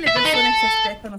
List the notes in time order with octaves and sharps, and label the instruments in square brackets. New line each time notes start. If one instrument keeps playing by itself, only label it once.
[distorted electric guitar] E5
B4
D#4
A4